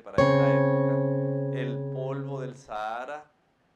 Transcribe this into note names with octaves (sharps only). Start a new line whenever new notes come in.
C#3 C4 C#5